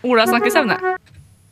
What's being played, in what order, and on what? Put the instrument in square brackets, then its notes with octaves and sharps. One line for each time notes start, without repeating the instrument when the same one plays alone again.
[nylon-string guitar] A#3 [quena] F#4
[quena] G#4
F#4
F#4
F#4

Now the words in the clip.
Ola snakker i søvne.